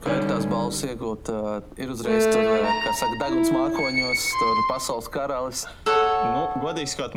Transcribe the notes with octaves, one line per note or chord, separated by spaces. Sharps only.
D3 D#3 G3 C#4
A3
A#5
E4
C#7
C6
A4 C#5 F#5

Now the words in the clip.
kā ir tās balvas iegūt, uh, ir uzreiz tur, uh, kā saka, deguns mākoņos, tur pasaules karalis. Nu, godīgi sakot,